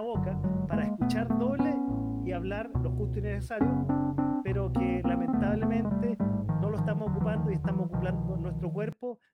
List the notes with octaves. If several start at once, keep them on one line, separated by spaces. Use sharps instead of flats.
G1 F#2 D3 F#3
F#3 G#3
G#3 A#3
F1 E2 B2 A3 B3
A3 B3
B3 C#4
A1 A2
C#2 B2
F#1 F#2 C#3 B3 C#4
C4 D4
C4 D4
C2 B2
A#3 C4
A#3 C4
C4
E1 D2 C3 A3 B3
A3 B3
G#3
G3 A3
A1 G#2 G3 A3
D#3 F3
D#3 F3
F1 D#2 D3 F#3
F3
E3 F#3
D#3 F3
E3 F#3
C2 B2 D#3 F3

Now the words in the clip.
boca para escuchar doble y hablar lo justo y necesario, pero que lamentablemente no lo estamos ocupando y estamos ocupando nuestro cuerpo